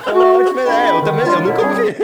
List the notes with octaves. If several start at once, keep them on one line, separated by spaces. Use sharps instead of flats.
F#4
F2 G#3 D4 G#4 G5 B5
B2 D3 D#3
F3 F#3 G#3 D4 F4
F#2 B2 D3 E4
E2 F#3 G3 C4 G#4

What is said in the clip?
Foi uma ótima ideia. Eu também, eu nunca ouvi,